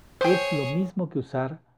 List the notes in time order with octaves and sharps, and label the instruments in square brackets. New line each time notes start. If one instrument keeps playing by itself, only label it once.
[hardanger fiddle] G#4 C#5 [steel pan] C5 G5